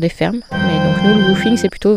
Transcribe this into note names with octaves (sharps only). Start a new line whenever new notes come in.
F2 D#3 G3 C5 G5